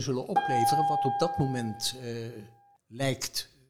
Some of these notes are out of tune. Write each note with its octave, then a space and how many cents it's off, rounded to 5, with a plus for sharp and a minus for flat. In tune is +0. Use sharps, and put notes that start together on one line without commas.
G5 +45